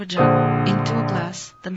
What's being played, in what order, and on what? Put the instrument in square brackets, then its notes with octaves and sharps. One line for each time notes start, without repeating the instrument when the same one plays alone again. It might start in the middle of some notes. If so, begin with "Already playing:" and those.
[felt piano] A#1 D3 C5 D#6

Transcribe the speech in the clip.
a jug into a glass, then